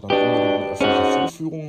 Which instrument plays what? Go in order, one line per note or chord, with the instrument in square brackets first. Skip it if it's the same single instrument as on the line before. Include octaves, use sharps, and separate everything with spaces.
[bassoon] B2 [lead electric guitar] D4 G4
[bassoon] G#2 [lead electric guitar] C#4 F#4